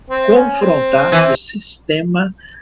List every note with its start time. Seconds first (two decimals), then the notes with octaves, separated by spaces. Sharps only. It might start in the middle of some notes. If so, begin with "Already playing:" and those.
0.10 C4
0.36 C#4
0.61 C4
1.12 E3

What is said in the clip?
confrontar o sistema